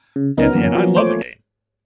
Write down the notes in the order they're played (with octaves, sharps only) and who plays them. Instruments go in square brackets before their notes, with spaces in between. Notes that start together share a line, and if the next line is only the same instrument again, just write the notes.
[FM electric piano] C#3
[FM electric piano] C#2 C#4 D#4 [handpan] F#3 B3 A#4
[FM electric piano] F#2 D3 [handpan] E3 A#3 C#4
[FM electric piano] F3 F#3
[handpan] F3 A3 C#5 [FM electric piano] C5 D6